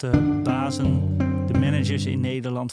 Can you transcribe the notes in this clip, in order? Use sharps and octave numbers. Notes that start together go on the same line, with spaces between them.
G2 D3 D4
C4
F#2 D3
C4
G2 D3 C4